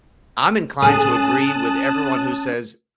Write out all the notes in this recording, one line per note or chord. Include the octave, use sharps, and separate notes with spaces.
C#4 G#4 A5 D#6 F#6